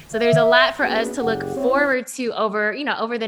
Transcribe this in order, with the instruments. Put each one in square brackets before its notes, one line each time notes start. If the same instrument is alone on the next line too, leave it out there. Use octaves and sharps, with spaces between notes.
[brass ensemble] E5
A#3 B3 C#4 D4 F#4 G#4
F#1 G4 G#4 F#5
C4 E4 C#5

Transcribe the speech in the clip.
So there's a lot for us to look forward to over you know over the